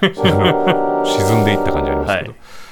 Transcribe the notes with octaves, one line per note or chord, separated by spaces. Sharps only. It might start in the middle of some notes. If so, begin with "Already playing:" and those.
D#3 F#3 B3 D4 G4 A#4